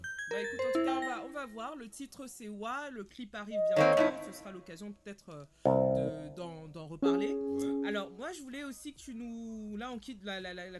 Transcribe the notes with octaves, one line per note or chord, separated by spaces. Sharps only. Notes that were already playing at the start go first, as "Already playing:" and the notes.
G6
G#6
A#4
A6
C5
E4
G5
A#6
D#5
D#3 A#3 C4 C#5
G2 D#4 E4
C2
C#4 G#4